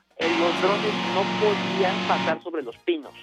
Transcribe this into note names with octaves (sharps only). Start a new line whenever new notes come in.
F#2 A#2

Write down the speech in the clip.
eh, los drones Sí. no podían pasar sobre los pinos.